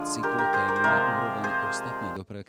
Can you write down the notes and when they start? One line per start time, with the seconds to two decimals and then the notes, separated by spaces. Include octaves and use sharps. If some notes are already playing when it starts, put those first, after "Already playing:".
Already playing: D3 F3 G#3 F4 G#4
0.23 G4 A#4
0.38 G4 A#4
0.53 G#4 C5
0.68 A#4 D5
0.76 C5
0.84 C3 F3 G#3 A#4 D5
1.44 G#4 C5